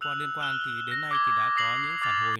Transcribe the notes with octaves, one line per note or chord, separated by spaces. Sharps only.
E6 F#6 F7 F#7
F6 F#6 E7 G7
F6 A#6
D6 G#6 G7
D#6 A#6 C7 F#7
D6 F6 A6 F7